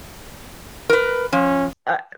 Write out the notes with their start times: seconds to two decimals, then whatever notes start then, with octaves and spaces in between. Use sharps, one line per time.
0.89 A#4 B4
1.33 F3 C#4